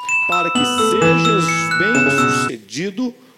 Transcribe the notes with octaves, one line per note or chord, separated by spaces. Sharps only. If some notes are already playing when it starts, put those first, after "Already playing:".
Already playing: B5
E7
E6
B3 F#7
A3 E6
E3 E7
E6
C#7
F#6
C#3 E7
C#3
B2 E6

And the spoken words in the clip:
para que sejas bem-sucedido